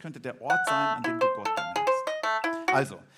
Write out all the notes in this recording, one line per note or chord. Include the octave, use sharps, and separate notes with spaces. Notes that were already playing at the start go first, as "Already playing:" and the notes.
F#5
A3
E4
C5
A4
F5
G#4
C5
D#5
A3
E4
F#4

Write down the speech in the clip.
könnte der Ort sein, an dem du Gott bemerkst. Also,